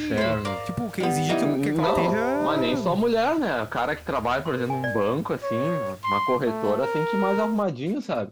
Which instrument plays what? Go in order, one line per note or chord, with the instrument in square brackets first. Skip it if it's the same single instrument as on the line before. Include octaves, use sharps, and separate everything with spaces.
[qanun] C5 B5
A#4 D5 F5
G3 B3
E3 G3 D#4 G#5
[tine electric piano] G4 C5 E5 A5 B5
[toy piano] C6
A#4
G#5
D5
[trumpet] C#5
C6
A3
A#4